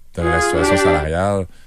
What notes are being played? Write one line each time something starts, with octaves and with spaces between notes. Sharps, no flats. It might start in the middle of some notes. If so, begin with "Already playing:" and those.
F4 G#4
D4 G4